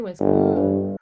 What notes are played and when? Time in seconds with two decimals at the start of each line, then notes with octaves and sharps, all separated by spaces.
0.20 G1
0.56 G2